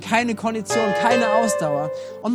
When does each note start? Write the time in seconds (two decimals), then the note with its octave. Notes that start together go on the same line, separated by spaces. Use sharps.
0.70 F4 G#4 D5
1.11 C5